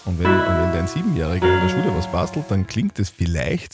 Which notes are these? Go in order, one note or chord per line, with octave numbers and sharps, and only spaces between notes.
E4 F#4 E5
F#3 F5